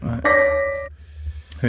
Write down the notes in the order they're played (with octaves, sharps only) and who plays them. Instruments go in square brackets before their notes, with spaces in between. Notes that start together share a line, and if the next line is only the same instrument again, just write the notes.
[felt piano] C#5 D5 D6 A#6 B6